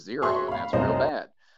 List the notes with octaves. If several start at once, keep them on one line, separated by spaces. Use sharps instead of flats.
F#4 G#4 E5 C6 C#6
F5 B5
C2 F#2 C5 D#5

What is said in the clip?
zero, and that's real bad.